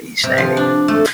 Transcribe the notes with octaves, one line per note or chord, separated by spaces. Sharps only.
C3
F3
D4
A3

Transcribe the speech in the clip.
insnijdingen.